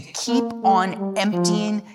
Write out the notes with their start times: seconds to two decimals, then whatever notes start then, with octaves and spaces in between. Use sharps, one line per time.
0.27 A#3
0.63 A3
0.98 G3
1.33 F3